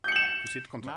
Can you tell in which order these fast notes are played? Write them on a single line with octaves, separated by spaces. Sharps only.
G6 C#7 F#7 E7